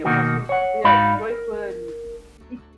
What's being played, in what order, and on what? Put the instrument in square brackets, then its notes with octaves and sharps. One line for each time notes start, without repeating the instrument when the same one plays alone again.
[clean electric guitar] B2 D#3 A#3 D#4 F#4
C#5 F#5
G#2 D#4 F#4 D5 F5 B5
A#4